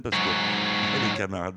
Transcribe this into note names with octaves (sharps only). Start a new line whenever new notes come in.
G#2 F#3